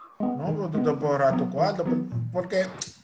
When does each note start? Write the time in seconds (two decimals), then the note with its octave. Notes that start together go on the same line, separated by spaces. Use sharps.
0.20 G#3 B3
0.47 D#3
0.75 G#3 B3
1.02 D#3
1.30 F#3 B3
1.58 D#3
1.86 F#3 B3
2.12 A#2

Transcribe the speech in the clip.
No, pero tú te puedes ahorrar tu cuarto. Porque